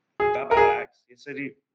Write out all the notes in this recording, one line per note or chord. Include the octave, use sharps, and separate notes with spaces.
G#4
A#4
G#4